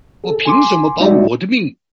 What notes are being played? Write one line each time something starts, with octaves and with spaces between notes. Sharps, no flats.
G#4 A4
G#5 C6 D6
G3 G#3 D#4 F#4 D5 E5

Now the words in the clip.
我凭什么把我的命